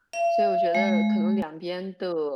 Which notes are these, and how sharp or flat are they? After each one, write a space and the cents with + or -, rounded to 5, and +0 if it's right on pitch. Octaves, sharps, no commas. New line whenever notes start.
F5 -45
G#3 +35